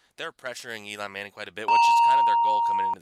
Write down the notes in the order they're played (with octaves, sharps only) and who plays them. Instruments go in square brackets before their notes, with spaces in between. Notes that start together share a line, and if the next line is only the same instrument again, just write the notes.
[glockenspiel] A#5